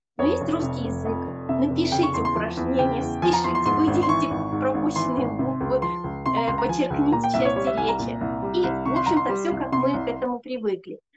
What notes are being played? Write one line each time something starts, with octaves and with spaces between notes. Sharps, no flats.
F2 C#5
F1
C3
F1
F2
F1
C3 E5
F1
C#3 G5
C#6
E2 C6
C6
F3
E2
C#3 G5
E2
F3 G#5
A#5
E2 C6
C6
G#2 C6
G#1
C6
E3 C#6
G#1
G#2
G#1
E3 C6
G#1
C3
C#2
F3 C6
C#2
C3 C6
A#5
C#2 C6
A#5
F3 G#5
C#2
A#2 A#5
G5
C2 E5
C#5
G3 C#5
E5
C2 G#5
A#5
A#2
C2
G3
C2
C3 C#6
C6
C2 A#5
C6
G3
C2
C3 C6
C2